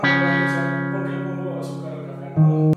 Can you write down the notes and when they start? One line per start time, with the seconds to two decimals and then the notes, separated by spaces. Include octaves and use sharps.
0.03 C#3 F3 C#4
2.36 D#3